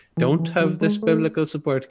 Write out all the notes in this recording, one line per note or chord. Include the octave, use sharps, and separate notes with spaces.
E3
E3
F#3
G#3
A3